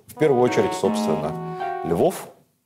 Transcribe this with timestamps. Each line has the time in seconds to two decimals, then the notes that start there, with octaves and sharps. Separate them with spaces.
0.17 B3
0.47 F#3 D#4 E4
0.85 G#2 A3
1.24 E2 F#4
1.60 G4 F5 G5